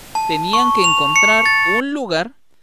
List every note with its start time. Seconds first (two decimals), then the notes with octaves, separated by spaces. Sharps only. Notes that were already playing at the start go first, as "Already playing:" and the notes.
0.15 A5
0.53 C#6
0.84 F7
1.16 C#7
1.46 A6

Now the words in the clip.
tenían que encontrar un lugar